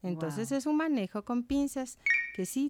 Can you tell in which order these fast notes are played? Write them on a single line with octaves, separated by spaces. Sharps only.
C#7 A#6 D7